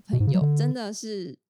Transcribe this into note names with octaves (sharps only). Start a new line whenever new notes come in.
B2
G#2
C#3
F#3
D3